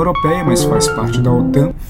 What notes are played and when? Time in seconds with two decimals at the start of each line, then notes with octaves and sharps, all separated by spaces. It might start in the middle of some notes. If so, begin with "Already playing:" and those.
0.15 C#6
0.28 G5
0.47 F3
0.59 D3
0.75 A4
0.88 F6
1.01 A#2
1.14 B2
1.27 E3
1.39 C4
1.54 C5